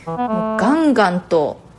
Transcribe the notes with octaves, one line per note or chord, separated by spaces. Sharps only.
E3
B3
A3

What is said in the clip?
もうガンガンと